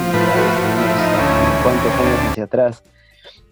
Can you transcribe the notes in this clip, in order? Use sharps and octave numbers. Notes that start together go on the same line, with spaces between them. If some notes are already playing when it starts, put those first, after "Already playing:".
Already playing: F3
A2 B4
F3 F#4
A2
F3 E4
A2 D#4
D2 C#4
E3
C3
D2
D2 D4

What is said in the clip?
y ya de hace unos eh, cuantos años hacia atrás.